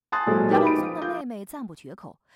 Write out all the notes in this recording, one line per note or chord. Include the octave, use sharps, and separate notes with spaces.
G#5 A5 C6 D#6 F#6 A6
A#1 F#3 G#3 A3
D#4 G4 A#4 B4 G5 D6
D#4 B5 D7
F3
F4 G6